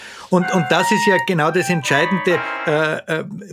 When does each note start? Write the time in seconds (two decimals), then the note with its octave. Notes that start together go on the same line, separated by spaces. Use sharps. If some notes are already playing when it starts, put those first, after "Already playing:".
0.40 A3 C5 F5 F#5
0.77 A#5
1.47 G5
1.83 D#4 C#5 D5 B5
2.28 C4 C#4 D#4 E4 A#4 C5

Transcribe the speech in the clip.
Und, und das ist ja genau das Entscheidende, äh, äh,